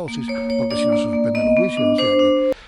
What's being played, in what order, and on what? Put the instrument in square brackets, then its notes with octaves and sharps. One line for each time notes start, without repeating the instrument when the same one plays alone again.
[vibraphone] A#3
A#3 C#5
A#3 C#5
D4 D5
A#3
A#3
B3 D#5
B3
D4
D4 C5
D4